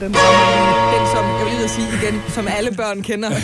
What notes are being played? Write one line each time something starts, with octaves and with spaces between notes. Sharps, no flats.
A2 A#4 C#5